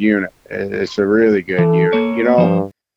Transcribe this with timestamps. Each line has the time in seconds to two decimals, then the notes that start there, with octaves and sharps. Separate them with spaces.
1.58 E3 A4
1.93 A#3 C#5
2.38 G2 F3 C5